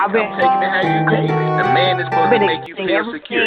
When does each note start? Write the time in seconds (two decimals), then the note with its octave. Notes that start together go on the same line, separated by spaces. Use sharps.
0.11 D#3 F3 G3
0.42 C4
0.82 D2 D#3 E3 F#4 G5
1.28 E4 F#4 A4 A#4
1.63 C3 G4 F#5
2.12 B2 F#3 G4 A#4 A5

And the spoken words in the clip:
I've been- I'm taking it how you gave it. The man is supposed to make you feel secure.